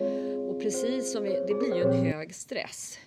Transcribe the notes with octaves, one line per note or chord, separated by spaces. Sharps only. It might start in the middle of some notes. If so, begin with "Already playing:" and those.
Already playing: G#3 C4 F4 G#4 C#5
C5
C#5
G#4
A#4
C5
A#2 F3 C4 G4 C#5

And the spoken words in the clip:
Och precis som vi, det blir ju en hög stress.